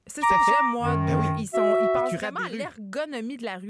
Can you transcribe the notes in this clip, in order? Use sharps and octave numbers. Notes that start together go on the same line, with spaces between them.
A#5 D6
F#2 D#3
F#4 E5